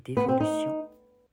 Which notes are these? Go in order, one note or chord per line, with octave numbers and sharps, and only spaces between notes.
B3
C4
D#4